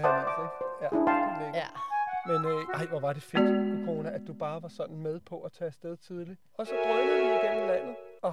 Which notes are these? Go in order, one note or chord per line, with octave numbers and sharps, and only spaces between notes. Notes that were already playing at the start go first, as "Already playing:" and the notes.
C5 D5 E5 F#5 A5 D#6
D6
C5
D4 E4 G#4
F5 G5 A5 C6
C#6
G#5
F#5
E6
C6
F#4
G#3 B3 F#4 D5
F#4 A4 A#4 C#5 E5 G#5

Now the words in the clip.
have en is, ikke? Ja, du nikker. Ja, men øh, ej, hvor var det fedt, Ukona, at du bare var sådan med på at tage afsted tidligt. Og så drønede vi igennem landet og